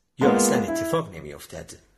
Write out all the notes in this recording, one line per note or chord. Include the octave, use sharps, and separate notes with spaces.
G#3 A#3 B3 F4
E4